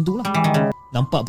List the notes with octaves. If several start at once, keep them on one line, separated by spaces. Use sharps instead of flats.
G3 G#3
E3
D#3
C#3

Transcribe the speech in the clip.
tu lah. Nampak